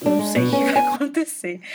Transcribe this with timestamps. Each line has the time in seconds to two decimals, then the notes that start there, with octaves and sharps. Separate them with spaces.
0.06 D4
0.19 G#3
0.36 B2
0.53 C#4
0.76 G#5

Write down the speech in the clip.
Não sei o que vai acontecer.